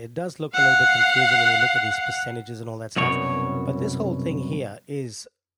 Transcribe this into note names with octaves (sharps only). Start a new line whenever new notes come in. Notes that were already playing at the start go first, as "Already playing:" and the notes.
F5 F#5
C2 F#2 B2 C#5